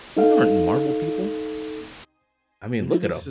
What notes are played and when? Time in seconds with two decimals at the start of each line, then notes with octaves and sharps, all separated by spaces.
0.17 D#4 A4 F5